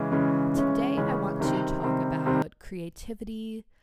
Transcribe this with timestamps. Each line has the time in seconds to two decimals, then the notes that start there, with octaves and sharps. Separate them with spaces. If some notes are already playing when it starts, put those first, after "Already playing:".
Already playing: C#3 E3 G#3 C#4
0.12 C#3 E3 G#3 C#4
0.55 C#3 E3 G#3 C#4
0.97 C#3 E3 G#3 C#4
1.40 C3 D#3 G3 C4
1.83 C3 D#3 G3 C4
2.26 C3 D#3 G3 C4